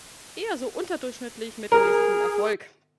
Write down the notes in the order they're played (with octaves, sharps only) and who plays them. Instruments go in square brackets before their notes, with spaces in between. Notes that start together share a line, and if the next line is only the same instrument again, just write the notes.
[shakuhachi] G#4 [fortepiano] A#4